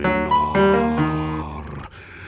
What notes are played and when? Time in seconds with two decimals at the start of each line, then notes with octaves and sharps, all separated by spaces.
0.04 F#3
0.31 B5
0.55 G3
0.74 A#3
0.98 D#3